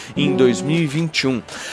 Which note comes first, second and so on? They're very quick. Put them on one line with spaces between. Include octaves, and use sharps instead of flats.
F#3 C4 G3 F#4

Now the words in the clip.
em 2021.